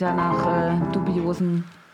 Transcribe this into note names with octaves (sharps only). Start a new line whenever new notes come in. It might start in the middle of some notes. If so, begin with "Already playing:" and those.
C2 A5
C6
C3 E3 G#3 C4 C6
A5
E2
C3 E3 G3
D2